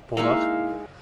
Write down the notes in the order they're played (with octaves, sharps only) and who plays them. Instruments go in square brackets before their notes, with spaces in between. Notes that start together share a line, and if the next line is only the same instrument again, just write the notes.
[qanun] G#3 D#4 E5 [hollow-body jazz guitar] A#3 [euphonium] E4 [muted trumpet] F5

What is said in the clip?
polach,